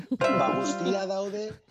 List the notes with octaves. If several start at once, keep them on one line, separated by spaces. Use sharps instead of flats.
G3 F4 C5 E5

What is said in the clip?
Ba, guztira daude